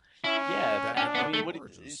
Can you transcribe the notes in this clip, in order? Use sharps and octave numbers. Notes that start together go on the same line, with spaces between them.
C#4 E4
C#4 D4
B3
A3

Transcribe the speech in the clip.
Yeah. Batman I mean, what? Origins.